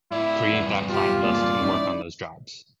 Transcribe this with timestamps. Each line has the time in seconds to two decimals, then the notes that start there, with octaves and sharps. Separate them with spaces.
0.12 A2 E4 D5
0.53 E2 G2 B3
0.89 F4 G4
1.22 G#3 A#3 D5
1.60 C#4 D#4 E4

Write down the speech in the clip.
create that client list and work on those jobs.